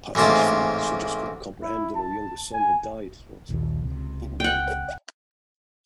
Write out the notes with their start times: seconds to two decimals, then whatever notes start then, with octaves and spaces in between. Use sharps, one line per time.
0.15 A1 G#2 C3 A#3 A5
1.62 E4
1.95 A5
2.53 G#5
3.49 A#1 D#2
3.84 C#2 C3
4.40 F#5 G5